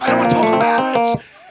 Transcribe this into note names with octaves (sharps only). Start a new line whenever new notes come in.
A#2 F3 C4
A#3
A3
C4
A#3
C4
A#3